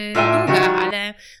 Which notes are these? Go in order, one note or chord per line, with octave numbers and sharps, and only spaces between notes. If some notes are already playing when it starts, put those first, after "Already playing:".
A2 F4 D5 E5 G#5
D#3 F3 G3 F#4